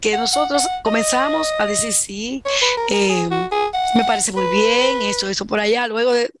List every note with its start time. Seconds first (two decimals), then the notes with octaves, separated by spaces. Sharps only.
0.13 F#5
0.33 F#5
0.54 F#5
0.86 D#5
2.45 C#5
2.62 B4
2.77 A#4
2.94 A#4
3.09 G#4
3.31 F#4
3.52 G#4
3.74 F#5
4.37 B4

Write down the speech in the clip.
Que nosotros comenzamos a decir, sí, eh, me parece muy bien, esto, esto por allá, luego